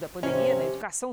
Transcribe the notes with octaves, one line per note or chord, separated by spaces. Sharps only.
C3 F3 C#4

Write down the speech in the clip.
da pandemia na educação